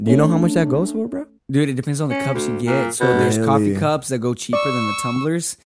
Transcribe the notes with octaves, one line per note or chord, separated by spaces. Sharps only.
A3 C#4 D4
C#4
D2
A#2
B2
D5 C#6 E6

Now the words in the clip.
Do you know how much that goes for, bro? Dude, it depends on the cups you get. So there's coffee cups that go cheaper than the tumblers.